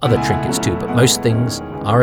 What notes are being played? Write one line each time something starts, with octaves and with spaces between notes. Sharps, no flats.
C#2 B2 A3 E4 F#5
G#5
F#5
B2 F#3 A3 C#4 E4
E2 B2 G#3 B3 E4 F#5
E2 D#3 G#3 C#4
C#2 C#3 E3 G#3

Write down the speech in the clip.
other trinkets too, but most things are